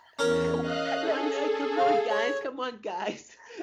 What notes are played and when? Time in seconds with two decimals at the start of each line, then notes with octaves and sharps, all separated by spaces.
0.19 E2 C#4 A#4
0.61 D#5 F5 F#6
1.00 G#4 A4
1.77 F5
2.10 C#5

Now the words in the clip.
มันเลย come on guys come on guys